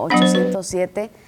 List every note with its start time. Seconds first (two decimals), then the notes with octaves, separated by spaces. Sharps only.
0.10 F#3 B3 D4 F#5
0.22 C5
0.35 B4